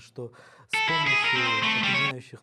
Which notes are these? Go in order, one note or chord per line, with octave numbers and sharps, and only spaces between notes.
A4
E4
G#4
A#4
C4
C5
A3
G3
C#5